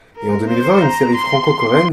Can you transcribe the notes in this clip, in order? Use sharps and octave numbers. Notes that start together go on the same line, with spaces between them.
A#4
C5
A#5
C6
C6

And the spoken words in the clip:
Et en 2020, une série franco-coréenne